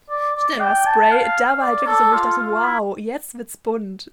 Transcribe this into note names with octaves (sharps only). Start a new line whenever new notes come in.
D5
D5
G5
A5
F5
D5
A4
F4
F4
E4